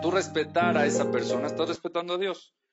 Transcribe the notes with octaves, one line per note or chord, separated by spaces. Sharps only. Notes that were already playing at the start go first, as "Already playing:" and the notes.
Already playing: G2 D#3 D#5 G5
A#2 G3 G#4
G4 A#4
G#4 C5
C5 D#5